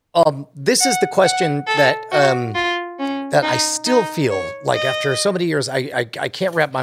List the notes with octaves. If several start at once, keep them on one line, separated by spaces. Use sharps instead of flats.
F#5
F#5
A4
F#4
F4
C#4
D#4
D#4
C#5
D#5